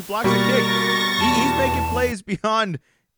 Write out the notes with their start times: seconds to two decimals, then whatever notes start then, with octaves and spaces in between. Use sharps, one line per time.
0.24 B2 G3 A#3 A#4 C#6 A6 A#6
1.20 E2 A5